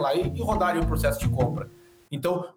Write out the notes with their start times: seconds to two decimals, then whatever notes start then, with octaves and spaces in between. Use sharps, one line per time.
0.22 F2 D3
0.52 G#3 E4
0.82 A1
1.21 E2 A#2
1.40 D3 E3
1.57 F4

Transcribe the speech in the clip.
lá e, e rodarem o processo de compra. Então,